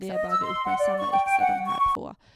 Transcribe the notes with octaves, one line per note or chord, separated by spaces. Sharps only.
D#5
E6
C6
F#5
D5
C#6
G5
G5
F#5
C#6
C#6